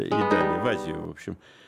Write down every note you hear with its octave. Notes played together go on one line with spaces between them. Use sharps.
G#3
B3
D#4
G3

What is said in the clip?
и далее, в Азию, в общем.